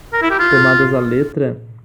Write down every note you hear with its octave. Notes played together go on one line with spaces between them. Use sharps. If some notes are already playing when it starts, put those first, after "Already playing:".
A#4
E4
G4
F4